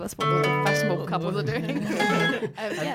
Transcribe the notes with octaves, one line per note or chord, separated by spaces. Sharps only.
D3 A3
B3
D4
F3
E3
D3
E3
G#3
G#3 G#4
F3 A4
E3 G#4